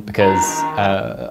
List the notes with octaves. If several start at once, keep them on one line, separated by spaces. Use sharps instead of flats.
D4 A#5
D#3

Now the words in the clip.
because uh,